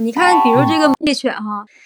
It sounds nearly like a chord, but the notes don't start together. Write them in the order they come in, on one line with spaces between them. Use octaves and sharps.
B5 G5 A5 C#6